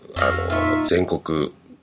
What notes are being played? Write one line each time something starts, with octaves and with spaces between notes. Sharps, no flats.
F2 A3 F#4 F5
A#2 D#4 F4 E5 C#6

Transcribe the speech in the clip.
あの、全国